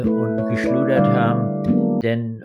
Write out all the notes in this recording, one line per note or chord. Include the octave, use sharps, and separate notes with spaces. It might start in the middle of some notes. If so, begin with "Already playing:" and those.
A3 E4 B4
C#5
E4 B4 D5
D3 G3 D5 F5
F#3 G#3 A#3 B3 D4